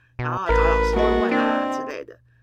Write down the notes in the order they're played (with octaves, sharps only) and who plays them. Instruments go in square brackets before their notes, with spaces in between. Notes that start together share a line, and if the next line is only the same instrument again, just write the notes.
[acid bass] B2
[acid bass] A1 [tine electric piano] A#4 [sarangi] B4
[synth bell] A#3 D#5 [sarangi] F#4
[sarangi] C4 [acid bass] D4